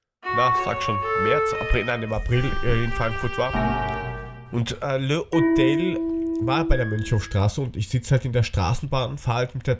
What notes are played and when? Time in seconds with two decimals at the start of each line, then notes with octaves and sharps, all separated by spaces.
0.24 F#4
0.57 C#5
1.02 A4
1.54 D#5
2.33 G4
3.54 G1 F#2 B2 A3 A#4
5.33 E4
6.72 G#6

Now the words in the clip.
na, sag schon, März, April, nein, im April äh, in Frankfurt war. Und äh, Le Hotel war bei der Mönchhofstraße und ich sitze halt in der Straßenbahn, fahre halt mit der